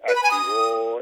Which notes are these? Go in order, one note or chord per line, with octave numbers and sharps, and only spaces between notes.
B4
B5
G#5
D#6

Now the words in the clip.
activó